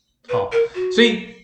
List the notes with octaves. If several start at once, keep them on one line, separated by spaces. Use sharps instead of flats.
B4
A#4
F#4